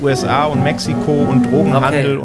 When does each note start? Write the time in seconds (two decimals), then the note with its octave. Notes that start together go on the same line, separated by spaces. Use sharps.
0.09 F#4
0.19 A#2 F#3 F4
0.31 C#4
0.52 A#2 F#3 C4
0.85 A#2 A#3
0.89 F#3
0.96 G#3
1.08 A#3
1.19 A#2 F#3 C4
1.29 B3
1.41 A#3
1.52 A#2 G3 A#3
1.63 C4
1.73 D4
1.84 A#2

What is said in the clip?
USA und Mexiko und Drogenhandel Okay.